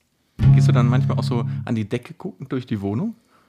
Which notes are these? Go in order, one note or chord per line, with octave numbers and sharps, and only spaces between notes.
G#2 C#3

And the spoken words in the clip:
gehst du dann manchmal auch so an die Decke gucken durch die Wohnung